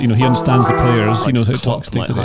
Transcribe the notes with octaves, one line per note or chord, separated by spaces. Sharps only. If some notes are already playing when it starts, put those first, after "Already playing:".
Already playing: G#2
E3 A4
G4
F#4
E3 G4
F#4
F#4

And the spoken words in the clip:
You know, he understands the players. Like he knows how to talk to might day to day.